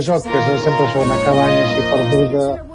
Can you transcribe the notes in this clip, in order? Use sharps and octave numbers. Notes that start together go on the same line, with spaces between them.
D#3 A#3 F4 A#4
D#3 C#4 F4 A#4
A#2 F3 G#3 D#4 C#5
A#2 G#3 C#4 F4 D#5
F3 A#3 D#4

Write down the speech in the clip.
joc que és sempre això, una cabanya així perduda